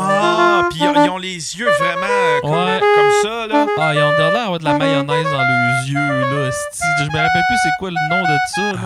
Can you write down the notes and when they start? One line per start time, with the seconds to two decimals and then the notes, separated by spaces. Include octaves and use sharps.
0.09 D5
0.22 F4
0.37 F4
0.80 D4
0.95 D4
1.66 D5
1.80 C#5
1.95 C#5
2.09 B4
2.52 G#4
2.66 A4
2.81 G#4
3.53 D4
3.66 G#4
3.80 F5
3.95 D5
4.66 D4
4.81 C#4
5.10 B4
5.25 C#5
5.38 F5
5.95 F5
6.09 D5
6.22 C#5
6.35 D5
6.81 F5
7.10 G#5
7.18 F5
7.24 F#5
7.96 F#5
8.10 F5
8.24 F#5
8.54 G#5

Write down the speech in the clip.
Ah, puis ils- ils ont les yeux vraiment euh, comme, Ouais. Comme ça, là. Ah, ils ont l'air d'avoir de la mayonnaise dans leurs yeux, là. Je me rappelle plus c'est quoi le nom de ça. là.